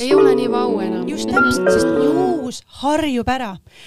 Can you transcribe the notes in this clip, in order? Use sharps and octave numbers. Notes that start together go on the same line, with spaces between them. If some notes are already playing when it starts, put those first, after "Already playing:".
D3 G4
C#3 A4
A2
G2
A2
B2
G2
A2
C#3
B2 B4
F#3
F#3 A4 C#5
E3
D3 A4
C#3
B2